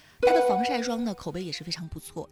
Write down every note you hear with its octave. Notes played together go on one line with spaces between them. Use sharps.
B4 F#5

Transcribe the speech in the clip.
它的防晒霜呢，口碑也是非常不错。